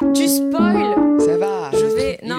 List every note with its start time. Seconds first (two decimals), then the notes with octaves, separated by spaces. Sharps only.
0.01 C#4
0.59 G#3
0.74 G#4
0.96 D4
1.18 A4
1.73 A4